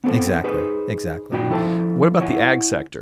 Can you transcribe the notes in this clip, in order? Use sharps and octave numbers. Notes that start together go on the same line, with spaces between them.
B3 C4 A4 C5
D#4 G#4 B4 C5
F#2 A#2 D#4 F#4 G5 B5
F3 E4 A4 C5 A5
E4 C#5 F#5 G#5